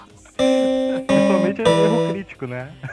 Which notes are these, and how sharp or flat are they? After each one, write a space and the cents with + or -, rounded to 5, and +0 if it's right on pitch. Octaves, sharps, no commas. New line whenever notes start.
C4 +0 D5 -5
G3 +20 C#4 -35
E3 +0 B4 -20 D5 +5